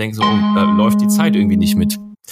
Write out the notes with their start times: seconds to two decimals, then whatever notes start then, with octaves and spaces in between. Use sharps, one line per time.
0.22 G#3 C6